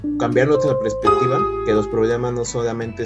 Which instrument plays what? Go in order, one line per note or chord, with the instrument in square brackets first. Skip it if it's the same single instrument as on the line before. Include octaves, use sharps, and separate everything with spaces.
[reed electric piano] D4
C5
[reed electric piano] F4 G4 [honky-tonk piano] G#4 D#6